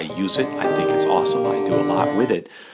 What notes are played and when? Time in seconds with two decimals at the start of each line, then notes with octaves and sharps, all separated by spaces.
0.09 G#3
0.36 D3
0.64 D#3 G4
0.90 A#3
1.17 A#3
1.44 D3
1.72 D3
1.99 D3